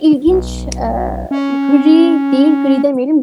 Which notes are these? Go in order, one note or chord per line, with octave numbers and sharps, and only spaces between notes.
B1
C#4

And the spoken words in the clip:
İlginç e, gri değil gri demeyelim.